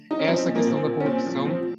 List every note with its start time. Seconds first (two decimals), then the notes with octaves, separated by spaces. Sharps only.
0.11 D#4
0.19 C#4
0.28 F3 C4
0.48 A#2
0.56 A#3
0.67 A#2 C4
0.87 A#2
1.00 C#4
1.06 A#2 C4
1.26 F3
1.45 F3 C4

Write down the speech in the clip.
é essa questão da corrupção.